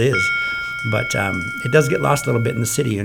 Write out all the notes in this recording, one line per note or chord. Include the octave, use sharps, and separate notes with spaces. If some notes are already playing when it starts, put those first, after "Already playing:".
F6 C#7